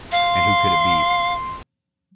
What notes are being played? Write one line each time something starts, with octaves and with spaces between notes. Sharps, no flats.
F5 C6